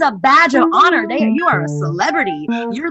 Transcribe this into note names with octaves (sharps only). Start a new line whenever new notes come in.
G6
E4
F#4
E4
A3
G#6
D3
G5
A#3